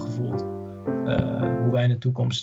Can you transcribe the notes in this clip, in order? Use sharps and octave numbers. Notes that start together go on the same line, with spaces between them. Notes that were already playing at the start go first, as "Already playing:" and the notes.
Already playing: A2 F3 D4
G2 G3 F4
C3 A3 C4 A4
F3 A3 C4 F4 A4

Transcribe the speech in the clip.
gevoeld. Uh, hoe wij in de toekomst.